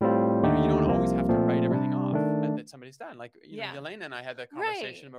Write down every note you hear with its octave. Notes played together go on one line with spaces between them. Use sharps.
A2 G3 C4 F4
D#2 D3 A3 D#4 G4
C2 C3 F3 A#3
A#2 F3 A3 C4
C3 G3 D4
D#3 A3 D4